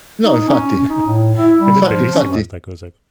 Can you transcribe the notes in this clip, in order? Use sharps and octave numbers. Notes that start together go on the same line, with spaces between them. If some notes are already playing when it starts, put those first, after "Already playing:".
D#4
C#4
D#4
A2
E4
G3
F3
C#4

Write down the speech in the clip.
No, infatti. Ed è Infatti, bellissima infatti. questa cosa.